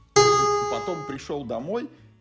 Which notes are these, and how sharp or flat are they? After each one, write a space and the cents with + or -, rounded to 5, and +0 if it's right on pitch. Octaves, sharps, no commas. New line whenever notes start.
G#4 -15